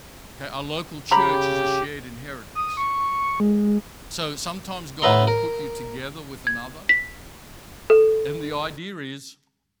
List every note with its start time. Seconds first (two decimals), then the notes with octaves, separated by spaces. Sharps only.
1.11 C#3 G4 A#5 B5
2.55 D#6
2.77 C#6
3.40 G#3
5.02 A2 B3 E5 A#5 C6
5.27 A#4
6.47 G#6
6.89 B6
7.90 A4